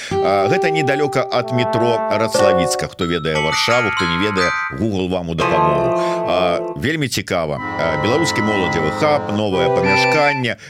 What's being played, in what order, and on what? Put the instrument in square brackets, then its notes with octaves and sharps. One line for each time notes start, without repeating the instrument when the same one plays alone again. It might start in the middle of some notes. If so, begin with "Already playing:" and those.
[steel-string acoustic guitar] G4
[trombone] A3
[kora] D4 F#4 [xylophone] C5
[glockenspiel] E6
A5 D6 B6 C#7 F#7
D6 D#6 F#6 A#6 C7 D7
F6 G#6 A#6 C#7 D#7 F7
C6 E6 F#6 G#6
D#6 F#6 G6 B6 D7
[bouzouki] E3 F3 A3 D#5
[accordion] F2 G#2 C4 [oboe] B5
[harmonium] C3 G4 B4
[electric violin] A5 D7